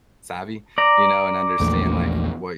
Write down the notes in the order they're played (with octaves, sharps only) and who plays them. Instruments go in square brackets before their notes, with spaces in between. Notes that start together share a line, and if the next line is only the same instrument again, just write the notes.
[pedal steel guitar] D5 A#5
[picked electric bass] A#1 E2 A3